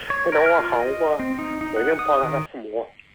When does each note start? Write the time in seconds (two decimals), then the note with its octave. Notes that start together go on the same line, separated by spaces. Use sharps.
0.10 C#5
0.32 A#4
0.46 F6
0.59 F4
0.80 D#5
1.19 C4
1.39 D#4
1.61 D#4
1.76 F#5
1.99 D#6
2.23 D#3